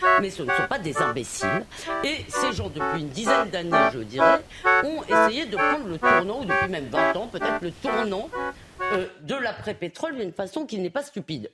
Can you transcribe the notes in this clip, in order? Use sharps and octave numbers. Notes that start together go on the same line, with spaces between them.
F#4 C#5 E5
G4 C#5 F#5
F#4 A4 D5
G4 C#5 E5 G5
E4 G4 D5
D4 F#4 B4 D5
C#4 F#4 A4
C#4 G4 B4 E5
A3 C#4 G4 D5 G5
C#4 E4 B4 E5
F#4 A4 C#5 F#5
A3 E4 B4
D4 A4 C#5 G5
B3 F#4 C#5 E5 G5
G4 C#5 G5
C#4 E4 G4 C#5 E5
A3 D4 G4
B3 F#4 A4 E5 G5
C#4 F#4 B4
F#4 C#5 F#5